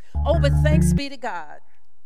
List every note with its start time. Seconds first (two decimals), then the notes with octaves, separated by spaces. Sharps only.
0.15 D2
0.34 D3
0.53 D2
0.72 F3